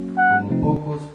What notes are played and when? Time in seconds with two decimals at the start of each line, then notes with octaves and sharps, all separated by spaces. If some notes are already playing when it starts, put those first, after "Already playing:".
Already playing: F#3 A#3 C#4 F#4
0.17 F#5
0.50 C3 F3 A3 C4 D#4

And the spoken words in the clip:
como pocos,